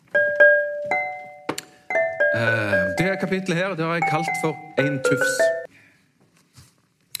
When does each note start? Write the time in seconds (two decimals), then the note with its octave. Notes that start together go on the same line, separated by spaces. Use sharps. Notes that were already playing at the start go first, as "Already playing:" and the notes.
0.15 D5
0.40 D5
0.91 F#5
1.90 F#5
1.95 E5
2.20 D5
2.47 C5
2.73 D5
2.98 F#5
4.02 G5
4.28 F#5
4.79 C5
5.05 B4
5.21 C5
5.40 E5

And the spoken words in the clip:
Eh, det kapittelet her det har jeg kalt for Ein tufs.